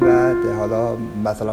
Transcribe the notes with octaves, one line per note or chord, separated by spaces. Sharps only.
F4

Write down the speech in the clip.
و حالا مثلا